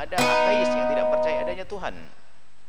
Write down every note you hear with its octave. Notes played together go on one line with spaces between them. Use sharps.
B3 D#4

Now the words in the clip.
ada ateis yang tidak percaya adanya Tuhan.